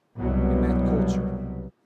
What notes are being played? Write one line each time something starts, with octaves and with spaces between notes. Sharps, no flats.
C2 B2 F#3